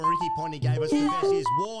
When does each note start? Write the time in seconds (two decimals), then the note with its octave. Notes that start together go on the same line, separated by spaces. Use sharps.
0.04 C6
0.21 A5
0.62 B2
0.77 A#4
0.92 D4
1.09 C#6
1.23 G4
1.46 B5